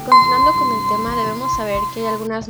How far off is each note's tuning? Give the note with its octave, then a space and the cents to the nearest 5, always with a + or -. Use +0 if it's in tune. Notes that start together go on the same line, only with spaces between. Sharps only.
C6 -20